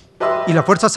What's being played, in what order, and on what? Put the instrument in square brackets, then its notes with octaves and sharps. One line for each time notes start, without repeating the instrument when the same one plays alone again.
[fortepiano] G4 B4 D#5 E5 C6 E6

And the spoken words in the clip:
Y las Fuerzas